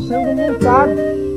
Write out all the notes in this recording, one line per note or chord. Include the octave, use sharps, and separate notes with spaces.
F5
D#5
D#5
A#4
A#4
C5
D#5
D#5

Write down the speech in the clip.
sendo multados.